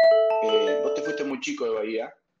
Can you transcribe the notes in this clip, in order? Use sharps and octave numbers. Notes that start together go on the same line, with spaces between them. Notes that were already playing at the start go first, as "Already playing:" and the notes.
Already playing: E5
A4
A5
A4
D5
A4
G6